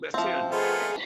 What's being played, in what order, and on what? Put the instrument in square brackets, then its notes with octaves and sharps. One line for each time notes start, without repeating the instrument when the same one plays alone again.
[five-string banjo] F3 C4 [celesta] E5 F5
[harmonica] A3 B3 F4 [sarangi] G#4 [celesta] C5 D#5 A#5